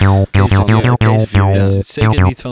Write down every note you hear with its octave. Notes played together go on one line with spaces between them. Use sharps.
G2
G2
G2
A2
B2
A2
G2
A2
F#2